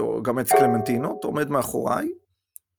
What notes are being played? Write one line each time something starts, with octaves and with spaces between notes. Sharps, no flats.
G4 G#4 C#5 E5 F#5